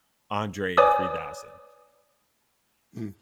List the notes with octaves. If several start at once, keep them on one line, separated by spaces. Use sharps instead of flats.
B4 C#5 D5 G#5 D6 D#6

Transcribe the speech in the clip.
Andre 3000. Hmm.